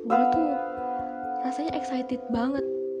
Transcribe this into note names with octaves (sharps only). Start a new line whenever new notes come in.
B3 B4 F5 E6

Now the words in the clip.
bola tuh rasanya excited banget.